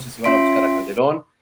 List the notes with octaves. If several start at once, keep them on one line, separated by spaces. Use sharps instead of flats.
C#4 F4 E5 C6 B6 D7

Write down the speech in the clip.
sé si van a buscar a Calderón,